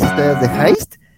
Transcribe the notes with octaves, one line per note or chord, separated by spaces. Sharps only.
F#2 F#5
F3 G#3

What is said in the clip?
historias de Heist